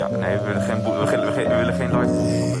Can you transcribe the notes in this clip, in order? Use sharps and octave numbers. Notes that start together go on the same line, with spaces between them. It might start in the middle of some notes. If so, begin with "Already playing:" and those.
Already playing: C2 C5 D5
A#2 G3 A#3
C#5 D#5
G2 D5 E5
D5 E5
D3 F#3
D#5
D5 E5
F2 C#5 D#5
D3 F#3 B3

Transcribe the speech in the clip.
Ja, nee, we willen geen, we willen, we willen geen live boetes nee, op de